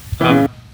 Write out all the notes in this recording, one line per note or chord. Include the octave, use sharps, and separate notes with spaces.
E3
C#3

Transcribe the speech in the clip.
um,